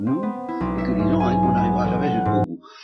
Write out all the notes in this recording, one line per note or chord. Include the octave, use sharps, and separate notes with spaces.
C4
B3
E4
B1
E5
G#2
G#5
G#3
B3
A1
F#5
G#2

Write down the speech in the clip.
nous, et que les gens, on n'arrivera jamais jusqu'au bout.